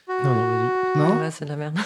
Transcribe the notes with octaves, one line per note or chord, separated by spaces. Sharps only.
F#4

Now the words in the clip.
Non, non, vas-y. Non Ouais, c'est de la merde.